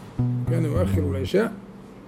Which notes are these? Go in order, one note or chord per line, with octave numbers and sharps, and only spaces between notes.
B2
B2
F#2
G2
F#2